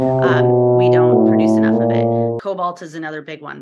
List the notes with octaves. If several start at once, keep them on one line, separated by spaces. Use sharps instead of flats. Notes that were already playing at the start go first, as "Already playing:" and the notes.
Already playing: C3
B2
A2
A#2